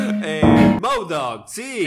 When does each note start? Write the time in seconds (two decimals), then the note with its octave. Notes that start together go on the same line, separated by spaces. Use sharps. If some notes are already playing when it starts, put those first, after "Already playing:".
Already playing: G#3
0.42 A#1 G#2 E3
0.57 G3